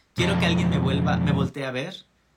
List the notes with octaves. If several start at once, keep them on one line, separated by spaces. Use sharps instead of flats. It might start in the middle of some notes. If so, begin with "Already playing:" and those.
B1 F2